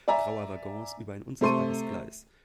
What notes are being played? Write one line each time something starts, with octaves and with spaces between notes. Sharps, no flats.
D5 E5 G#5 A#5
C3 A3 A4 C6 C#6 D#7